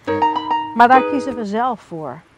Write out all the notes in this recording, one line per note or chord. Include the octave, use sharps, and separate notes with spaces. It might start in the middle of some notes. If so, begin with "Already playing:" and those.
D#4 A#4 C#5
A#5
B5
A#5
D#4 G#4 B4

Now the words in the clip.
Ja. Maar daar kiezen we zelf voor.